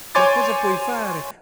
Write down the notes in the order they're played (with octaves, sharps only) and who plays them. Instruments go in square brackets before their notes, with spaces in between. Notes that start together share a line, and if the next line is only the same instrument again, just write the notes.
[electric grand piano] C5 C#5 G#5 C6 D6 A6